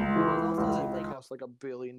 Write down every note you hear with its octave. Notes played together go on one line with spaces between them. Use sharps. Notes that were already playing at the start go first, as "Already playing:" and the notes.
Already playing: C#2
E3
C#2